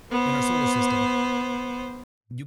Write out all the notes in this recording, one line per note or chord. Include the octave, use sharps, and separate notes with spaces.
B3 C5